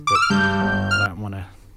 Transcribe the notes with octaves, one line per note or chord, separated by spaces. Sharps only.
D6
E6
F6
G2 G6
G1
F6